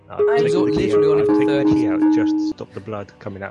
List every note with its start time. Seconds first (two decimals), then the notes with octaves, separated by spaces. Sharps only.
0.19 G#4
0.56 D#4
0.93 G#4
1.29 D#4
1.65 D#4
2.02 D#4